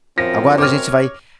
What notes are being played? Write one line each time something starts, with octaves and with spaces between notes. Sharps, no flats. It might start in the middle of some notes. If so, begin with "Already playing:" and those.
F#2 F3 C4 A#6
C#5 D6 F6